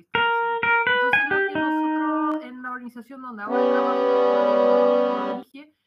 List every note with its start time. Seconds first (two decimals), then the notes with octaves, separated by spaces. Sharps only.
0.15 A#4
0.63 A#4
0.87 B4
1.13 G#5
1.31 G4
1.55 D#4
3.47 G3 B3 C#4